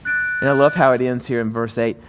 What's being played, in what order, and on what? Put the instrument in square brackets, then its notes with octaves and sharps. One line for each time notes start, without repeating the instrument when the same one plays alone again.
[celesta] F#6 A6 D7